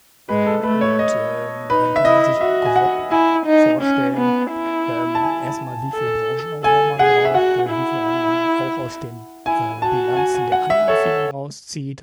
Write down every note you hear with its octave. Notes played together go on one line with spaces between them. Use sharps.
G#3 B4
A4
A3 B4
C#5
D#5
D#4 B4
E5
E4 D#5
F#4 E5
G#5
F#5
E4 G#5
D#4
C#4
B3
E4
A5
G#5
A4
A4 G#5
G#4 F#5
E5
F#4 F#5
E4
E4 G#5
F#4 A5
G#5
G#5
F#5
E5
A4 C#5